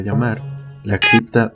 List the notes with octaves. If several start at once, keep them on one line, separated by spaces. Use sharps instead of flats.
C#3
G#4 G#5